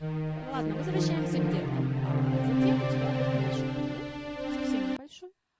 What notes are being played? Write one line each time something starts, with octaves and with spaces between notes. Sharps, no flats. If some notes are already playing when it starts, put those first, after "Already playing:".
Already playing: D#3
D#3
F3
D#3
D3
C3
D3
C4
D4
C4